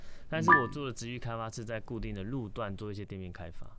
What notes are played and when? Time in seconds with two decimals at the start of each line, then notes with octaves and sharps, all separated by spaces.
0.48 B5 D6 G#6 A6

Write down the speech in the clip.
但是我做的职域开发是在固定的路段做一些店面开发。